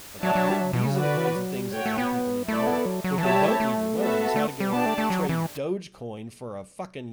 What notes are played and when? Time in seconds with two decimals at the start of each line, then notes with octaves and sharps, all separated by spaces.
0.23 F#3 D4 F#4 C#5 E5 A5
0.35 F#3
0.48 G3
0.60 F#3
0.73 B2
0.85 C#3
0.97 D3 F#4 B4 D5
1.17 E3
1.35 F#3
1.55 G3
1.73 A3 F#4 C#5 G5
1.86 A3
1.98 B3
2.48 A3 E4 A4 D5
2.67 B3
2.85 F#3
3.04 F#3
3.18 E3
3.23 F#3 E4 G4 C#5 E5 A5
3.35 G3
3.48 A3
3.60 A3
3.98 B3 F#4 A4 E5 A5
4.36 A3
4.60 G3
4.73 B3 D4 G4 D5 A5
4.86 A3
4.98 A3
5.10 F#3
5.29 E3